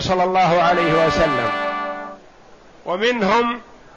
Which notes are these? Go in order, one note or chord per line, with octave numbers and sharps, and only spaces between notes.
G3 A3 D4 D5 F#5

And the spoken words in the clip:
صلى الله عليه وسلم ومنهم